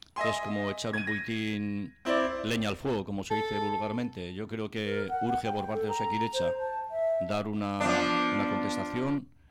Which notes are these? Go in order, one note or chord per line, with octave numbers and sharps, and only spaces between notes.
D#5 E5 G#5 C6
G#6 D#7
A#6
C4 E4 C5 D5
A4
A#4
F#5
F#5
G5
A4
A#5
C5
A5
E5
F3 B3 D4